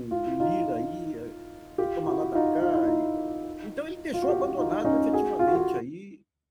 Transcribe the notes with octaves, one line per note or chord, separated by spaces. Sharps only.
F4
E4
D#4 F4
F4 G4
E4 F#4
D#4 F4
F4
E4
D#4 F4
F4
F#4
F4 G4
D#4 F4
C#4 D#4
F#4 G#4
F4
F#4
F4 G4